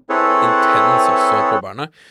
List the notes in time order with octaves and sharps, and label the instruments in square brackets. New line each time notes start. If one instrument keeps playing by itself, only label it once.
[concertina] C4 E4 G#4 A4 B4 C#5